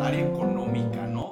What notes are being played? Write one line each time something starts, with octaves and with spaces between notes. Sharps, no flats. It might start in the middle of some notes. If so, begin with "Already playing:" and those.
Already playing: D3 C4
F3
G3 B3
A#2
A#2